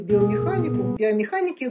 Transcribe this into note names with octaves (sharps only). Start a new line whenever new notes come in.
B2 A#3 G#4
A#3
A#2 A#3
B3
B2 G3 A#3 B3